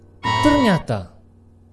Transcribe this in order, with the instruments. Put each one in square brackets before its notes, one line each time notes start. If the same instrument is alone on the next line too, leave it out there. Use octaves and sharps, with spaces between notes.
[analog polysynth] F#2 A2 C4 [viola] A#5 C#6 [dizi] B5